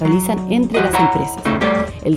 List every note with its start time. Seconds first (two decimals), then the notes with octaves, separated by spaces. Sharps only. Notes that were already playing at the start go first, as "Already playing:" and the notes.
0.05 F#3
0.74 F3 F#4 D#5
0.93 E4 C#5 F#5 A#5
1.45 A2 C#3 A3 D#4 E4
1.61 G3 A3 G4 C#5 D5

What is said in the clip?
realizan entre las empresas. El